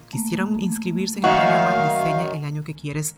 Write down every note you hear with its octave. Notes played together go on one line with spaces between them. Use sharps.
A3 A#3
F#2 D#3 F#4 F5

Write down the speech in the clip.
quisieron inscribirse en el programa Diseña el año que quieres,